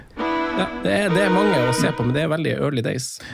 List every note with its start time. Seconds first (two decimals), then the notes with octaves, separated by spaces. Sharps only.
0.17 B3 D4 E4
1.06 D#4 A#4 B4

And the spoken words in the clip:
ja, det er, det er mange å se på, men det er veldig early days.